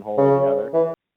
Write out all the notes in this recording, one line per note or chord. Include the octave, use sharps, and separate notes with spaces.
C#3
E3